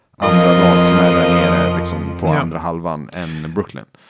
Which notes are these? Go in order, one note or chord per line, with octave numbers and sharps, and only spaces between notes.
F2 F3 F4 A#4 D#5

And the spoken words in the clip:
andra lag som är där nere liksom på Ja. andra halvan än Brooklyn.